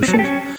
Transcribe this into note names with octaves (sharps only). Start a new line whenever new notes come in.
C4
F#3
A4
G4
C#4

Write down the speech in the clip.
change.